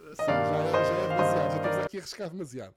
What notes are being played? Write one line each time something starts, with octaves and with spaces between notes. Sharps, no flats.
D#5
G2 D#3 G3 A#3 D5 F5
C5 D#5
F5
G2 D#3 G3 A#3 C5 D#5
A#4 D5